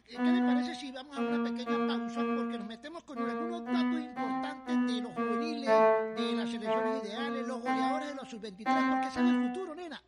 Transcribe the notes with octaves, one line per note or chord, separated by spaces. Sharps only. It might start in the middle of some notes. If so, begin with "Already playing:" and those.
B3
A#3
A#3
A#3
A#3
B3
C4
B3
A#3
A3
A#3
A3
A#3
C4
C4
B3